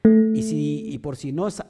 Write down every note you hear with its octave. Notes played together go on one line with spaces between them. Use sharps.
A3